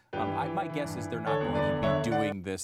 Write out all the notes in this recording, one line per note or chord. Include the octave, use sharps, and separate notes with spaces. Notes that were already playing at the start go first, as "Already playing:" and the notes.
G2 G4 B4
E3
E3
E3
E3
G2
E3
E3
D3 A4 C#5
E2
D3 B4 D5
E2
D3 C#5 E5
D3
D3 D5 F#5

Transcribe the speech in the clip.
Um, I, my guess is they're not going to be doing this.